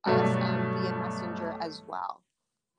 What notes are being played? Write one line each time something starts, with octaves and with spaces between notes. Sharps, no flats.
G2 B2 F#3 A3